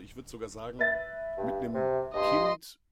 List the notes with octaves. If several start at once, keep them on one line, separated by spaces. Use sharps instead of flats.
B4 E5 A6
G2
C3
G2 D#5 C6